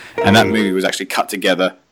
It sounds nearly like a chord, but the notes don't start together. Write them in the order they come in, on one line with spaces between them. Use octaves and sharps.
A#4 E5 F4 G4